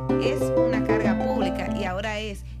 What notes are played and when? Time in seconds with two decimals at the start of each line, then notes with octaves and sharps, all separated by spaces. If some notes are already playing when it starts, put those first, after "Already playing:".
Already playing: C3
0.09 C4 D4 G4
0.25 G4 C5
0.41 C3 G4 C5
0.57 E4
0.73 C4 E4
0.89 E4 A4
1.04 A3 C5 E5
1.20 G5
1.30 A5
1.36 C4
1.41 D5 G5
1.67 A3